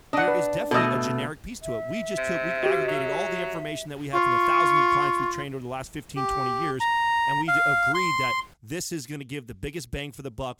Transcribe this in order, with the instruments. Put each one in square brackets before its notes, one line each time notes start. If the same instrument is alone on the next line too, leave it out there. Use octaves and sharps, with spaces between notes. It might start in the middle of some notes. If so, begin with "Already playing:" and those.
[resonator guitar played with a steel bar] D4 [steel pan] D#5 F#5
[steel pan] B4
[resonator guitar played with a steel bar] B2 A3 [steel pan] A4 D5 D#5
[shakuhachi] E5
[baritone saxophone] C3
[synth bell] F#4 G4
[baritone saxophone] F#3
[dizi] F4 [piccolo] C#6
[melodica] G4
A#5
F5
C6